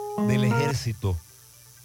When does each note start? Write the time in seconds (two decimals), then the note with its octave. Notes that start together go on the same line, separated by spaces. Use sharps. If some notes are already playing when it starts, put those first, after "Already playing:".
Already playing: G#4
0.18 G#3
0.50 A#2 A#3 A#4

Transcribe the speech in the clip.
del ejército,